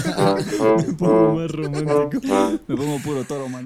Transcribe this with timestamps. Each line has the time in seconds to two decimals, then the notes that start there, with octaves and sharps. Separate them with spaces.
0.18 G2
0.60 A2
1.02 A2
1.87 D3
2.29 G2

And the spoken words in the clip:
Me pongo más romántico. Me pongo puro toro, man.